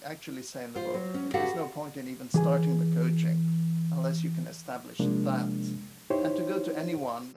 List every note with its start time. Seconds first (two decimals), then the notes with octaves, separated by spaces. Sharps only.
0.76 F4 C5
0.94 F#3
1.14 C#4
1.34 F#4 G4 A4 B4 F5 F#5
2.34 E3 G#4 G#5
4.99 C3 F3 G#3 A#3 D4
6.10 D#4 E4 G4 C5 C#5